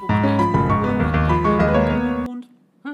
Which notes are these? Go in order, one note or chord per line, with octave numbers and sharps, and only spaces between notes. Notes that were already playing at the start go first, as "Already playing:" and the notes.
Already playing: B5
G#2
C#4
F3 B5
F#1 B5
G#2 C#6
B3
D#2
D#2
F3 B5
G#3 C#6
D#2 D#5
B4
A#3 C#5
B3